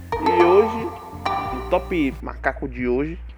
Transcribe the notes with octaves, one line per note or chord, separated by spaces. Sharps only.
A#4
A4
G3 G4
G3 G4